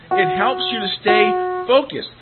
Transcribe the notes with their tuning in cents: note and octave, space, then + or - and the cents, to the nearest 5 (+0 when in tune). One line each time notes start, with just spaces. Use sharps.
F#4 -10
F#4 -25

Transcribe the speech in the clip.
It helps you to stay focused.